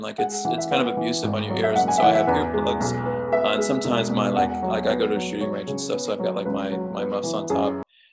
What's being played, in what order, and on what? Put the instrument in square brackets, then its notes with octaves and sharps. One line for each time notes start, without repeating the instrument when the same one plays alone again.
[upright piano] G#3 F#5
E3 F#5
E5
B3 F#5
E3
G#1
F#3
E5
F#1 F#5
G#5
E5
E3 F#5
E5
E2 B4
G#3
B1
B3
B3 E5
G#3
E1
B2
E2 F#5
F#3
B3
F#3
F#3 C#5
C#3
B3
F#3
C#2 B4
F#3
B3
E3
F#2 G#4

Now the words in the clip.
like it's it's kind of abusive on your ears. And so i have earplugs uh, and sometimes my like like i go to a shooting range and stuff so i've got like my my muffs on top.